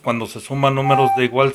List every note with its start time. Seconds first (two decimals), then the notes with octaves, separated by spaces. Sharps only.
0.85 G5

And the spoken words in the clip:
cuando se suman números de igual